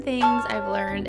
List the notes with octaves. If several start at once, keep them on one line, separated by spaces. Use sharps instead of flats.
C#5 A5 F6